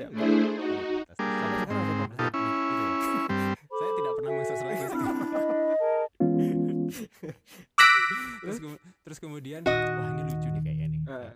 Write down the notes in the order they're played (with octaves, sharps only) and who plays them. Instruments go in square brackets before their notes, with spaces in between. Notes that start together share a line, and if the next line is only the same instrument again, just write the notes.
[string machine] A3 D4 E4 G#4 C5
D#4 F#4
[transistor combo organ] G3 A#3 D4 G#4
G#2 C4
B2 D#4 F4 G4 A4
C#4 E4
G2 G3 C4
[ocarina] A4 [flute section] C5 B5 D6
[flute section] F#4 E5 G#5
[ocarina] C4 [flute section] D4 E4 B5
[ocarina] D#5
[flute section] G#4 A#4 A5
[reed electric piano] E3 G#3 B3 C#4 F4
[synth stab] D6 E6 F#6 A#6 B6 D7
[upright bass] D#1 D#3 [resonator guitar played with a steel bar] F#4 D#5